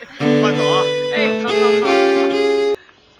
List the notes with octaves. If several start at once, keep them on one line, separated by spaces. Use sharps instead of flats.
D3 B3
B4
A3
A3 G#4
C#4 F4 G4
G#4